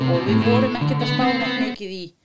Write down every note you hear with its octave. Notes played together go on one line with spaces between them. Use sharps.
C3
B2
A2
A2
D3
B3
C4
B3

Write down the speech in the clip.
og við vorum ekkert að spá neitt mikið í,